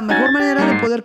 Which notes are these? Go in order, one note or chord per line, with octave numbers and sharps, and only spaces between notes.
C#4 D#4 F#4 G#5 G#6 A6
A6
G4
G3 A#3 D#4
G#2 C7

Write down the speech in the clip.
mejor manera de poder